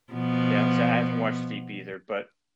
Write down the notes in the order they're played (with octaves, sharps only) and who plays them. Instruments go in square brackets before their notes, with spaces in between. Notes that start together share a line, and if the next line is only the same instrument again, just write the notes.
[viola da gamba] B2 F3 B3